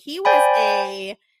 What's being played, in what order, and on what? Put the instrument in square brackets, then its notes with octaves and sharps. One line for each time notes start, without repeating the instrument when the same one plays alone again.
[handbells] C5 D5 G5 G#5 B5